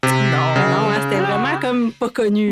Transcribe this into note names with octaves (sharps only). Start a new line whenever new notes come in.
C3
C#3
C#3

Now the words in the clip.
non. Non, hein, c'était vraiment comme pas connu.